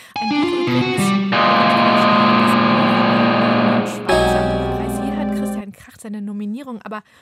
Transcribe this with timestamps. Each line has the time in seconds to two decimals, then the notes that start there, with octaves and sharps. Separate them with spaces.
0.16 G#5
0.31 D4
0.43 F4
0.67 B2
0.81 F#4
0.99 G3
1.33 A#2 G#3
4.09 B1 F#3 G#3 C4 D#4 G4 D5 G#5